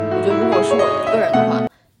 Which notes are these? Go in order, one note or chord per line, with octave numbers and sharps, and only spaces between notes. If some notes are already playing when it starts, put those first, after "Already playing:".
Already playing: G#2 E3 A3 E4
F#4
E4
F#4
G#4
C#5
D#5
E5
B2 A3 F#5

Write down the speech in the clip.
我觉得如果是我一个人的话，